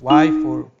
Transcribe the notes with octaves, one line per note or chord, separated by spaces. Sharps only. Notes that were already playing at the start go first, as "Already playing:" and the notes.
D#4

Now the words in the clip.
wife for